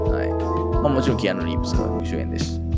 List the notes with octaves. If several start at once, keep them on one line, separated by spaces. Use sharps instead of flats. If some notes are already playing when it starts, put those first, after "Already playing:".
Already playing: C3 E3 G#3 A4
G#4
B2 A3 C4 F4
E4
D4
E4
B2 G#3 B3
A2 F3 G#3 E4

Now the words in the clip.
はい。まあ、もちろん、キアヌ・リーブスが主演ですし、